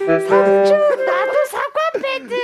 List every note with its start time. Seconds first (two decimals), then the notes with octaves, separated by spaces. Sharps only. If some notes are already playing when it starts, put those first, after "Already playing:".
Already playing: G4
0.08 E3
0.31 G3
0.98 C5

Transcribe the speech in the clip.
삼촌, 나도 사과 패드.